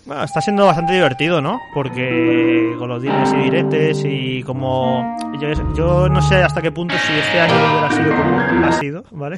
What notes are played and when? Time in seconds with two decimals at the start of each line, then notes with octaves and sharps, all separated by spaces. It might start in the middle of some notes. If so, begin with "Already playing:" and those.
0.20 G5
1.53 A#5
1.73 A4
1.89 B3
2.11 E4
2.26 D4
2.43 C5
3.06 D3 G3 G#3 C4 G5 A#5
4.52 G2
4.78 A#3
5.16 D#4
5.56 D2 D3
6.09 G#4
6.90 C#4 D#4
7.49 A#3 G4 A4 B5
7.90 A2 D#3 F#5 G6 A#6 D7
8.10 E2 D#5 C6 C7
8.23 F#3 A#3 B3 F4
8.36 F6 G6 G#6
8.49 E2 E3 F3
8.63 D#5 A5 A#5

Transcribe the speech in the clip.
Bueno, está siendo bastante divertido, ¿no? Porque con los dimes y diretes y como... Yo, yo no sé hasta qué punto si este año no hubiera sido como ha sido, ¿vale?